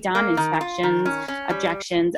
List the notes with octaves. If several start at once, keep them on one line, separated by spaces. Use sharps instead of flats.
A#3
D#3
F4
D#3
C#4
C#4
G3